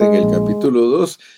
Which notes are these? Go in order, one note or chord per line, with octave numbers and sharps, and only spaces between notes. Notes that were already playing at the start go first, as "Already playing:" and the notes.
Already playing: G#3
A#1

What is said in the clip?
En el capítulo 2,